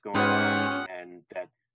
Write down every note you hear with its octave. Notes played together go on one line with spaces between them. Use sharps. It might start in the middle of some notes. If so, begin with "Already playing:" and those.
G#2 B3 C#4 F4 G4 F#5